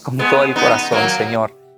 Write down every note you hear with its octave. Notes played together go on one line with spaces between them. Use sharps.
G#3 B3
B3 D#4
F#3 A#3